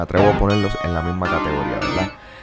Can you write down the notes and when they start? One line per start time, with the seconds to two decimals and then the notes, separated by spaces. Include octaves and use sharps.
0.16 B1 F2 A2 C3 D#3 G#3
0.50 D#5 F#5 C#6
1.25 G3 D4 D#4 F4
1.81 C2 D4 D#4 E6 C#7 D7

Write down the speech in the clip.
atrevo a ponerlos en la misma categoría, ¿verdad?